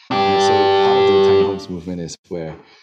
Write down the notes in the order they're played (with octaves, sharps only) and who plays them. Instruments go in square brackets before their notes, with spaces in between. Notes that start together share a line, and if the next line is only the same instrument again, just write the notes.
[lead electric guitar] D4 G4